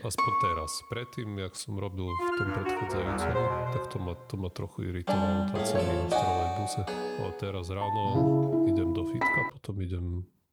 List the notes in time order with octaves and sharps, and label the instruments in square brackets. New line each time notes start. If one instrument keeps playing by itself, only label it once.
[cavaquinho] C#6
[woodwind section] C6
F4
F6
G2
F#4
A#4
D2
C2
E2
C5
B2
C5
[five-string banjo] F3 D4 G#5 [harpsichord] G3
[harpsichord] A2 A#3 [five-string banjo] G#4
[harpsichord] A1 F3 A4 [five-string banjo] C#5
[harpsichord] D#4 F#4 D5 [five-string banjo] D#5 G#5
[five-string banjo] F#3 B3 [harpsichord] G#4
[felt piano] A5
C#3 E4
E4
B5 B6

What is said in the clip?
spálne. Aspoň teraz. Predtým, jak som robil v tom predchádzajúcom, tak to ma, to ma trochu iritovalo 20 minút v trolejbuse. Ale teraz ráno idem do fitka, potom idem